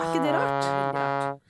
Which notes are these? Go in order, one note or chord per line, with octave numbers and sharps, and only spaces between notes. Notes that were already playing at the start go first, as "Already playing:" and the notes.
Already playing: E3
C#3
C#3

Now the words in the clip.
Er ikke det rart? Det er veldig rart.